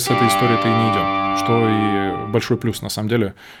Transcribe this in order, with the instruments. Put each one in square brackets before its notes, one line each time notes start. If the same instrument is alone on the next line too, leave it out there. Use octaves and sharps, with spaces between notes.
[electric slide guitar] D4 G4 [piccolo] D6